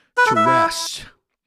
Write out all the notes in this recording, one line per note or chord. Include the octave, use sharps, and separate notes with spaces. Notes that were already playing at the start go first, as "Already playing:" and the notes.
B4
A4
E5
E4